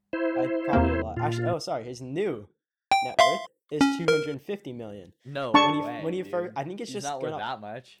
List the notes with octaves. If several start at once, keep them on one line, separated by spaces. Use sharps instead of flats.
E4 C5
E2 C3 A#3
A#2 F4
G5
E5 F5 C6
C#4
A#4
D4 A5 C#6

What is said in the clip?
I probably a lot. Actually, oh sorry, his new net worth is two hundred and fifty million. No When he- way. when he dude. fir- I think it's He's just not worth gonna- that much.